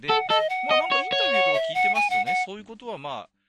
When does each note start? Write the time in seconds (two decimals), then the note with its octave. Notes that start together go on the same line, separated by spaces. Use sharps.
0.09 A4 F#5
0.29 A4 D#5
0.49 F#5
0.70 D#5
0.92 C#5
1.12 C#5
1.33 F#5
1.54 E5
1.74 F#5
1.95 G#5
2.10 F#5
2.26 F#5